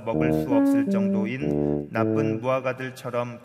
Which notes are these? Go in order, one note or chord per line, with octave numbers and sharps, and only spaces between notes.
D#2
C#4
G3
D2
A2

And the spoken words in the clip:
먹을 수 없을 정도인 나쁜 무화과들처럼